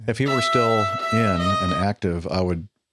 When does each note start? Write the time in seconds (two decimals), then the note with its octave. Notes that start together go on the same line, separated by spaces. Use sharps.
0.26 E5
1.00 E5
1.37 D#5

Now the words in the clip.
if he were still in and active, I would